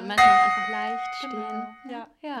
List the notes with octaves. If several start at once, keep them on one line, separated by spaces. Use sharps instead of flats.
F#5 D#6 A#6 C7